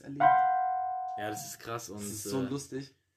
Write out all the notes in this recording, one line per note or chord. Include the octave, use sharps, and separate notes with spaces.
F5 F#5 B5 C6 G6